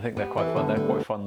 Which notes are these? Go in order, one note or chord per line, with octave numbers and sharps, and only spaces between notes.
B3 G4
E3 B4
A4
D3 B3
A3
D3 G3
A3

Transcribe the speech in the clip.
think they're quite fun. They're quite fun